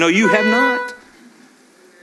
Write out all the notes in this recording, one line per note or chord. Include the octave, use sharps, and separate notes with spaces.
B4